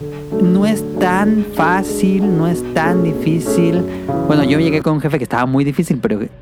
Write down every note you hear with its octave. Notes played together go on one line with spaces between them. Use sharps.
D3
F#3 A3 D4
D3
F#3 A3 D4
G#3
D4 F#4 A4
G#3
D4 F#4 A4
B2
A3 C#4 G#4
B2
A3 C#4 G#4
F#2
C#3 E3
F#2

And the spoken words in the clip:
no es tan fácil, no es tan difícil. Bueno, yo llegué con un jefe que estaba muy difícil, pero